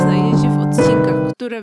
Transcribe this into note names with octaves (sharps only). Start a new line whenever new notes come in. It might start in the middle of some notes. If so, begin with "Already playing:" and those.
Already playing: D3 F#3 C5
D3 G3
C3 D#3 G3 B4